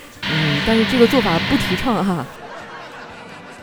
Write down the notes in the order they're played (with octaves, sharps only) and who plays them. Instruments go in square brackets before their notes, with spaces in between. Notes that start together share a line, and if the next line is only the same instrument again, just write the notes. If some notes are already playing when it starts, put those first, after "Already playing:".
[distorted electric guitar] C2 F#2